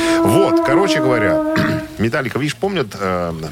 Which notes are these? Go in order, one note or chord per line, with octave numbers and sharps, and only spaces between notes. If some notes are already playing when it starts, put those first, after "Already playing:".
Already playing: E4
D#4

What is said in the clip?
Вот, короче говоря, Металлика, видишь, помнят э,